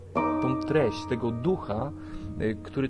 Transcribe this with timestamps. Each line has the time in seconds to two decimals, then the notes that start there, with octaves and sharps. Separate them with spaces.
0.15 D#4 D6 E6